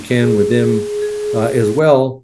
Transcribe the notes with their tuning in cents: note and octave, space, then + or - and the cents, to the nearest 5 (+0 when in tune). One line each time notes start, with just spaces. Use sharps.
G#4 +0
G#4 +15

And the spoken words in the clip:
can with them uh, as well,